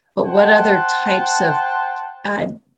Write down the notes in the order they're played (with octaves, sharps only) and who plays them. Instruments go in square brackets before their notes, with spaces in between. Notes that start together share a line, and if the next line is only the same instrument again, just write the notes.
[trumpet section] C5 F#5 G5 A5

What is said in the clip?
But what other types of uh,